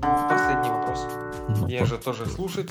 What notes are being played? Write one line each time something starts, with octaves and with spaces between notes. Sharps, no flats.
D3
F#4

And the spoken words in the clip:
последний вопрос? Ну, Я по- же тоже слушатель.